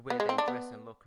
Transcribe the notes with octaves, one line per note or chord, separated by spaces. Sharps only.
B3
G#3
C4
D4
B3